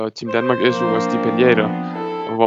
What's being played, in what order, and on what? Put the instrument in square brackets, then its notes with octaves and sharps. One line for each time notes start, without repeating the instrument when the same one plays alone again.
[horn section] C5
[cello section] F3 C4 D4 [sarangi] A#3
[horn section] B3
[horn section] E4 [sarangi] A4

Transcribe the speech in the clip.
og Team Danmark SU og stipendiater, og hvor